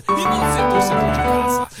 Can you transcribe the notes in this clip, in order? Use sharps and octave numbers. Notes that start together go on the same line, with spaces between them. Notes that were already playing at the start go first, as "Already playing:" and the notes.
G3 C#6
D2 C#6
D3 A5
B3 G5
G3 F#5
D2
E5
D3
F#5
B3
B3